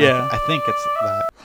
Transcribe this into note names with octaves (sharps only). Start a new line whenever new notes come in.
D5
E5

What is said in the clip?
I Yeah. th- I, think it's that.